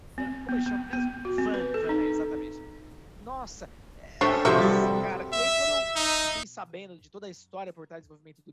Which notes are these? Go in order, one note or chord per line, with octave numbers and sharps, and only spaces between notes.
C4
B3
B3
B3
F#4
C4
B4
A4
D#4
D4 A4 C5 C#5 E5 G5
C3 F3 F#4 A4 E5
G3
E5
D#4